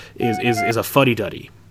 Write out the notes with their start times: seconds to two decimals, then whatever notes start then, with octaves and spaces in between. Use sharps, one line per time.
0.21 F#5
0.45 F#5
0.56 F5